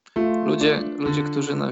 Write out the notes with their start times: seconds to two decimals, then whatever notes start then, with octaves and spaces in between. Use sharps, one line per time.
0.16 A3 F4
0.61 D4
1.06 D3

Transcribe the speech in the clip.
Ludzie, ludzie którzy